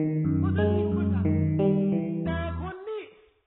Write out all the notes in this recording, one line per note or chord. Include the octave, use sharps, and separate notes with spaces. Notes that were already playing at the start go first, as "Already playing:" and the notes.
Already playing: D#3
F#2
G#3
F#2
D#3
G3
E3
E2